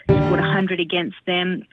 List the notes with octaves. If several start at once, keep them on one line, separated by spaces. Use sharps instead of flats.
D#3 G3 A#3 D4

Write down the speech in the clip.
scored 100 against them.